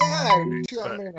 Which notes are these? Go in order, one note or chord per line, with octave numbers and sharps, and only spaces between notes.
E3 B5
B5
B3 F#4